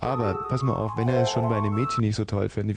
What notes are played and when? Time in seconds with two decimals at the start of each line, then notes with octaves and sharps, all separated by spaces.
0.05 A4 D#6
0.20 F#4
0.23 G#4 E6
0.42 D#6
0.61 C#6
0.80 C6
0.89 G#5
0.97 F#5
1.06 C5 E5
1.16 A4 F#5
1.26 G#5
1.35 E5
1.44 C6
1.53 C#6
1.72 E6